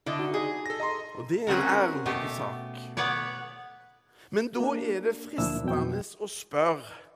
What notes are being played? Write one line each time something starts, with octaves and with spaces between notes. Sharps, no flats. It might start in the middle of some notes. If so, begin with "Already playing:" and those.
D3 E4 D#5
D#4 F#4
G#4 D#5
A4 A#6
D#5 A#5 C6
C4 C#4 F#4 A#4
B2 A3 G4
B3 B4 C#5 D5
A#3 D4
D2 A#2 F3 D4 E4 E6
F2 B2 F#3 G5